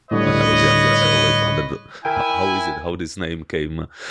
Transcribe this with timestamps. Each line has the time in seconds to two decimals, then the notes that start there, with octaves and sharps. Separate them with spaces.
0.11 A2 D3 G3 B4 C#5 D#5
2.05 E4 A#4 G5 G#5